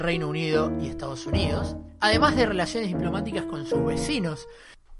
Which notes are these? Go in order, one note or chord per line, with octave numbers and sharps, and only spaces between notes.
F#4
D#2 D#3 E4
E4
F#1 E2 D#3 D#4
E4
F#1 E2 D#3 D#4
D#2 C#3 E3
E4
D#2 C#3 E3 A#4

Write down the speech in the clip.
Reino Unido y Estados Unidos, además de relaciones diplomáticas con sus vecinos.